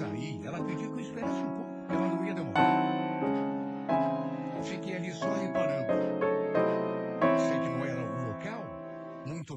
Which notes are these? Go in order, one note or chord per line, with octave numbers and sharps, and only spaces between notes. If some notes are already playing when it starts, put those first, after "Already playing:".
Already playing: E3 G#3 D#4
D#3 A3 C4
F#3 C#4 E4
F#3 C#4 E4
D#3 F#3 C4 E4 F#5 A5
C#3 G#3 C#4
C#3 E3 C4 E4 E5 G#5
E3 A3 C#4
C3 F#3 C#4 E4 C#5 E5
C#5 E5
C#3 F#3 A3 D#4 C5 D#5
A4 C#5
C3 F#3 A3 C4 E4 C5 D#5
E3 C4 E4 C#5 E5